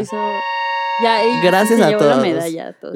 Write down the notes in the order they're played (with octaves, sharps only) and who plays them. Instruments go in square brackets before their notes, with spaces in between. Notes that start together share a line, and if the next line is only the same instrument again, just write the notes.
[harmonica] C#5 A#5